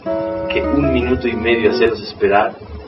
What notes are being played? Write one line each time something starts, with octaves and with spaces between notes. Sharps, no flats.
F#3 E4
D#4
E4
F#4
A#3
F#4